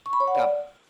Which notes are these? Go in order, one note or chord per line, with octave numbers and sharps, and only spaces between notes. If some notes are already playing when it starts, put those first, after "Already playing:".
C#6
B5
C#5
F#5
D5